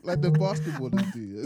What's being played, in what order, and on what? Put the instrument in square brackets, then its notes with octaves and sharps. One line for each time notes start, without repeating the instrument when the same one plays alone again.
[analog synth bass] D3
D#3
G3